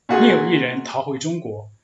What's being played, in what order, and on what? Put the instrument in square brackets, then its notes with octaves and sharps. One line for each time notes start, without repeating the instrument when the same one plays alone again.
[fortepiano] A#2 F#4 G#4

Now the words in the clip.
另有一人逃回中国。